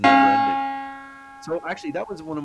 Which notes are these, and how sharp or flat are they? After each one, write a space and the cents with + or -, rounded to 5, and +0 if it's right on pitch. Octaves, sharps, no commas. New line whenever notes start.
C#4 -30 F5 +0